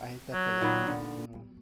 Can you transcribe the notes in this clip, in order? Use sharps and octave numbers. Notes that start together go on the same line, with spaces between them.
F#3
A#2 D#3 B3
D3